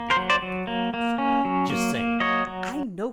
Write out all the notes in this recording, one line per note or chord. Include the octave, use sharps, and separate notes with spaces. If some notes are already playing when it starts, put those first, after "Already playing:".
Already playing: A#3
A#4 C5
F#3
C5 D5
F#3
A#3
A#3
C#4
F#3
A#3
A#3
F#3 C#5 D#5
F#3